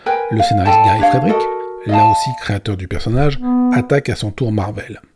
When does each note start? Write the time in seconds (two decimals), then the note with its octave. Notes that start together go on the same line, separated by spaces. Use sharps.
0.06 A#4 B4 G5 G#5
0.39 F5
0.65 A4 D5 G5 A5
0.99 D4 G4 C#5 F5
1.29 F#4 A4 A#4 D#5
1.89 D#5 F5 A5
3.36 B3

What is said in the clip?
le scénariste Gary Frederick, là aussi créateur du personnage, attaque à son tour Marvel.